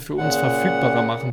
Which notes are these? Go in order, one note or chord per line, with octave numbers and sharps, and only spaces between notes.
A#2 C#3 F#5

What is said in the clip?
für uns verfügbarer machen,